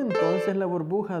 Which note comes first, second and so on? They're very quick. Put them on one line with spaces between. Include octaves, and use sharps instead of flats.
C5 A4 D5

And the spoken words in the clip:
entonces la burbuja